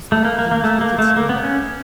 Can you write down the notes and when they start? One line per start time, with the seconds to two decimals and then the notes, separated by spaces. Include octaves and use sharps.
0.12 A3
0.25 A#3
0.39 A#3
0.51 A#3
0.64 A3
0.81 A#3
0.99 A3
1.17 A#3
1.29 B3
1.43 C#4